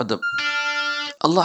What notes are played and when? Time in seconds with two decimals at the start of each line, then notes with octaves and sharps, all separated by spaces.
0.22 F6
0.39 D4